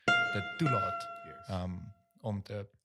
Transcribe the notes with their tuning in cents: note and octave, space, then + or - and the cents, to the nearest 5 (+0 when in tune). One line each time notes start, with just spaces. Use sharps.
F5 +5
F5 -40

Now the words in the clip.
dit toelaat yes. um om te